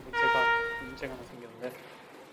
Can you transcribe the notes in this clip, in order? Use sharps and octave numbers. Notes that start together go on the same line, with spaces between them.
A#4